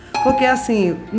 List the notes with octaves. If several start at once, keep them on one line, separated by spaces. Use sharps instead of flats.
G#5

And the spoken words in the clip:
porque assim,